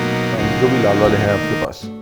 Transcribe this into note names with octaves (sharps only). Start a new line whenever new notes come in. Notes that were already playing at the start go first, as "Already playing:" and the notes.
Already playing: B2 F#3 A#3 D#4
C#3 F3 A#3 D#4 F#4
D#3 A#3 D#4